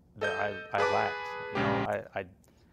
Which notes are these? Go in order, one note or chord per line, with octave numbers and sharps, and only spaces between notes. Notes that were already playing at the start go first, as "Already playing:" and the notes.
A4 D#5 G6
G#4 B4 A5 D6
A#1 C#3 G#3 G4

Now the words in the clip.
that I, I lacked. You know, I, I,